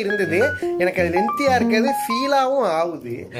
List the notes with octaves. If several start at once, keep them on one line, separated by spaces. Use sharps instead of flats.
G#6
F#6
F4
F2
G#5
D6
F#2
A#3
G#5
C6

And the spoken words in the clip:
இருந்தது. எனக்கு அது லென்த்தியா இருக்கிறது ஃபீலாவும் ஆகுது.